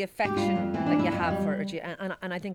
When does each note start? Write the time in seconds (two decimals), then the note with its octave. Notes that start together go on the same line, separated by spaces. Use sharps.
0.25 G4
0.36 G3 F4
0.55 F2
0.74 E3 C4
0.86 D4
0.93 F2
0.99 E4
1.12 F2 F4
1.30 G3